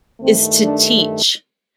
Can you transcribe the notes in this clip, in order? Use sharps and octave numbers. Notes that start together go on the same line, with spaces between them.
G2 D#3 A3 C4
D4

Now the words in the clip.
is to teach